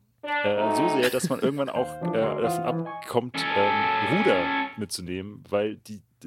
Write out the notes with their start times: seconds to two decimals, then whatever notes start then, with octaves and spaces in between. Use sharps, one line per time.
0.24 D4
0.56 C3 F#3 A3 D#4
1.76 D#2 C5 F5 G6
2.01 E3 F3 D4
2.21 D2 F#4 G#4 A#4 D5 C6
2.44 E3 F4 C5 F5 F#5 D#6
2.72 E3
2.85 D#5 G#5 C#6
3.35 C#4 A4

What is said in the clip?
Äh, so sehr, dass man irgendwann auch äh, davon abkommt, ähm, Ruder mitzunehmen, weil die,